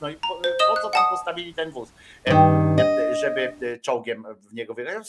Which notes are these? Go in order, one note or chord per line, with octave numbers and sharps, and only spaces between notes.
A#5
C5
D#5 D#6 E7 G7
F#6
F#5 A5 D#6
G2 D#3
D#5